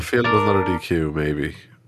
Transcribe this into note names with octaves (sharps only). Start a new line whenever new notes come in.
D4 A#4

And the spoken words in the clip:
feel there was another DQ, maybe.